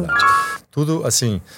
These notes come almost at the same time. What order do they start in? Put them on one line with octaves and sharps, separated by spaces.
F6 D6 G#6 E6 C#6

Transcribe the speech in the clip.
verdade. Tudo, assim,